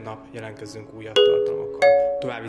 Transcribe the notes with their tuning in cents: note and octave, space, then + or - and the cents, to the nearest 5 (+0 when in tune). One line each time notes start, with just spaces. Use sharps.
G#4 +0 B4 +0
C#5 +25 F#5 -40